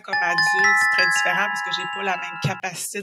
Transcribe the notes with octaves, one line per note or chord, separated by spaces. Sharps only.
G#5 A6
C6
A6
G#5
A6
E6 B6
G#5 A6
C6 G#6
G#5 F7
B5
G#5
E6
F7
G#5
F7
B5 E7
F6
F6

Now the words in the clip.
comme adulte, c'est très différent parce que j'ai pas la même capacité